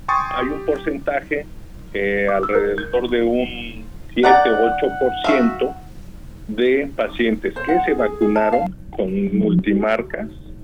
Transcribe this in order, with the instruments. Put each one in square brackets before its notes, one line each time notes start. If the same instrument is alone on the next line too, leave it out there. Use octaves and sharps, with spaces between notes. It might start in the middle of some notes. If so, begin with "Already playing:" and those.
[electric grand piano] G5 G#5 C6 C#6 D#6 A6
G4
[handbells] D6
E6
A#4
G6
[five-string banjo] D#4 D5 A#5 [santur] F#5
[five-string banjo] F#4 E5 F5
[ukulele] C5
F#5
G#4
G#4
G#4
A5
F5